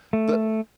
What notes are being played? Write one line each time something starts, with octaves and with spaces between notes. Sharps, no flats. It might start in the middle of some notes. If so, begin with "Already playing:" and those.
A3